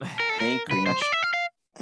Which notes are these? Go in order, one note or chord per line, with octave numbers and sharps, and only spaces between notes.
A#4
A4
A#4
B4
C5
D5
E5
F5
F5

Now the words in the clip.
Bem cringe.